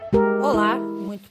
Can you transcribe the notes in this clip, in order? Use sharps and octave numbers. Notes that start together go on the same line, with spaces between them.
G#3 G4 A#4
E4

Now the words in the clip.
Olá, muito